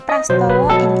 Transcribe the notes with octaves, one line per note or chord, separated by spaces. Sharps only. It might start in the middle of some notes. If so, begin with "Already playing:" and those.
D#5
B2 F#3 C5
B4
B2 F#3 A4